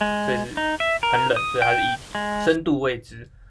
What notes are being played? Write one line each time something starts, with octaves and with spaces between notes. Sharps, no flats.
G#3
D#4
E5
A#4
D#6
G5
G#3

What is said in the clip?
所以是很冷，所以它是液体，深度未知。